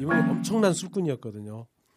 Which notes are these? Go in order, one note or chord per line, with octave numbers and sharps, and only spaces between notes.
D3 E3 F#3 A#3 C4 C#4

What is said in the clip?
이분이 엄청난 술꾼이었거든요.